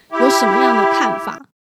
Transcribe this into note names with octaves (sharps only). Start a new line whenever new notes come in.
E4 G4